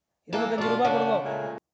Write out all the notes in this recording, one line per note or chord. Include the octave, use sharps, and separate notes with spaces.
E3 A#3 A4
B2 D4 F4 F#4 D5
C#3 D4 F#5
A#2 G#3 A3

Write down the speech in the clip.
இருபத்தஞ்சி ரூபா கொடுங்கோ.